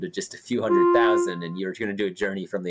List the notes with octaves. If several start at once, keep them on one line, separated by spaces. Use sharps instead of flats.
F4